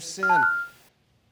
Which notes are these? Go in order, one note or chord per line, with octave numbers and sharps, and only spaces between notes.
F6
A5
F#6
F6